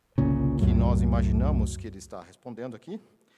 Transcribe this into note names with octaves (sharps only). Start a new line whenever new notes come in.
G1 C2 A#2 C#3
C2 F#2 A2 F#3